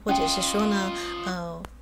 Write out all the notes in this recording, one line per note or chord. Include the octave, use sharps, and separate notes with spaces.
C#4 F4 D#5 G5